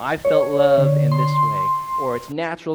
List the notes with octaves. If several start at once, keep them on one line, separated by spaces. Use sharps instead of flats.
C#5
D3
C6